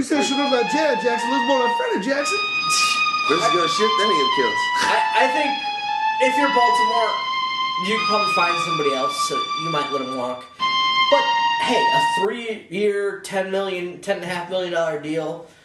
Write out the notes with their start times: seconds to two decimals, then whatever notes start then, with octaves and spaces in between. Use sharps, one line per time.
0.13 G#5
0.66 A5
1.19 A#5
2.22 D#6
3.28 D6
3.80 C6
4.32 B5
4.84 A5
5.37 G#5
5.88 A5
6.41 B5
6.93 C6
7.97 D#6
8.50 D6
10.60 C6
11.11 A#5
11.65 A#5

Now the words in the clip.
you thirty. said should have let Janet Jackson live more like Freddie Jackson. First he's gonna shit, then he gonna kill us. I, I think if you're Baltimore, you could probably find somebody else. So you might let him walk. But hey, a three-year, ten million, ten and a half million dollar deal